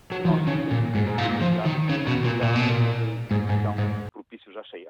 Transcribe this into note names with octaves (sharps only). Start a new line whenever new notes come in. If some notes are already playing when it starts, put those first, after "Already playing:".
F#3
F3
D#3
C#3
A#2
G#2
G#2
A#2
F3
D#3
C#3
B2
A#2
A#2
B2
A#2
G#2
G#2
G#2